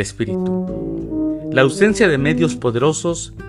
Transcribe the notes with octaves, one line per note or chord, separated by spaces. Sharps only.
F#3
A1
D#4
D#3
G3
B3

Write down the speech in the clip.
Espíritu. La ausencia de medios poderosos